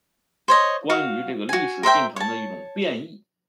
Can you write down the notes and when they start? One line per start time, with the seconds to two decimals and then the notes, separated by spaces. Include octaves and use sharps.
0.48 C5 C#5 D#5
0.90 F#4 F5
1.49 F#4 G#5
1.83 A#4 C5 E5 G5
2.16 C#5 A5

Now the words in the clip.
关于这个历史进程的一种变异